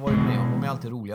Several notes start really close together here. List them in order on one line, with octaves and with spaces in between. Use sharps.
G#3 B2 E3